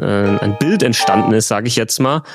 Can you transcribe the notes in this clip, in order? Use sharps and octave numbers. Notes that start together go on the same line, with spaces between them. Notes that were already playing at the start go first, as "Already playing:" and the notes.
A#4 D#5 G#5
A4 D5 G5 A#5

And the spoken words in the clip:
ein, ein Bild entstanden ist, sage ich jetzt mal.